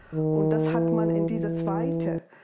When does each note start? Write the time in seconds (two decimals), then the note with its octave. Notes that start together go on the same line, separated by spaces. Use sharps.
0.13 D#3
0.72 E3
1.30 E3